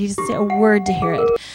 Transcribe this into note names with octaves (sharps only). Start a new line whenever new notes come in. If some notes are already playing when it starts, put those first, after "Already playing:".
G4
F#5
F#5
G#4
A#4